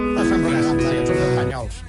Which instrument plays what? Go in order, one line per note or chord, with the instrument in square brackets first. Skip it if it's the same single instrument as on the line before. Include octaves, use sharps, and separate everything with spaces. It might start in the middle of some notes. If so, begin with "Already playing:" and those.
Already playing: [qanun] G#3 [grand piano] B3
[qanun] E4
E4
B2
F#3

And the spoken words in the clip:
Va, fem propaganda, aquests uns espanyols.